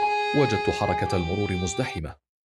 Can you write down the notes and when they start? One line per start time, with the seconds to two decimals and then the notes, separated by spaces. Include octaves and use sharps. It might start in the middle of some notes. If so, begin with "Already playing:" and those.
Already playing: G#4
1.06 G4